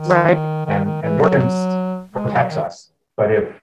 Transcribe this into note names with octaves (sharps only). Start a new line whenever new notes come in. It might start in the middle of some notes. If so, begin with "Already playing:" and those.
Already playing: D#3
D#3
D#3
D#3
E3
F#3
G#3
F#3
D#3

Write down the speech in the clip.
Right. And, and the ordinance protects us, but if,